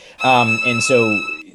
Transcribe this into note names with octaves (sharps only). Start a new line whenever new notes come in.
E6